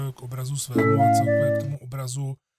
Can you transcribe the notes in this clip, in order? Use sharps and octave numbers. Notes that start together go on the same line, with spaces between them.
A2 C#4 A4 B6
F5
D5